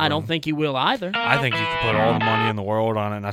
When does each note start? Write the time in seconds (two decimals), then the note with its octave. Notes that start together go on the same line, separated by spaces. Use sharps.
1.15 A#4 F5
1.53 E4 B4
1.92 E2
2.22 G#4 A5